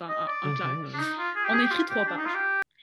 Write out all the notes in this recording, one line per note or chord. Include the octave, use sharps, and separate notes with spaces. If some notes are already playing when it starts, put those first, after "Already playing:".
D#5
D5
D4
D#4
F4
G#4
G4
G#4
G4
F4
G4
D4
D#4
F4
G4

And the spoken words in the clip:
en, clair. Mm-hmm. On a écrit trois pages.